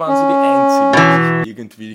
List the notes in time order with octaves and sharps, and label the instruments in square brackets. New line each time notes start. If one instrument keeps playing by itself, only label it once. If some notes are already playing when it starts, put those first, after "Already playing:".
[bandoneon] C#4
[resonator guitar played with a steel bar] B2 E3